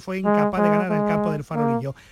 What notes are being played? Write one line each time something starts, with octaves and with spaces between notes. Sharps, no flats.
G#3
G#3
G#3
A#3